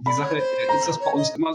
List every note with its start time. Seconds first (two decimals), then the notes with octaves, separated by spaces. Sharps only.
0.06 D5 B5
0.21 C#5
0.38 C5
0.69 A#5
1.00 C#5
1.17 D#5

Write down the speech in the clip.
die Sache, äh, ist das bei uns immer